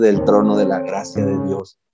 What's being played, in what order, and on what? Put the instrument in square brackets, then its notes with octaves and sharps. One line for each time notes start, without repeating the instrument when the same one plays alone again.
[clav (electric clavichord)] D#2 D#3 [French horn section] C4 A4 C#5
[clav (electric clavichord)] G#2 [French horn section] C#3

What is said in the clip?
del trono de la gracia de Dios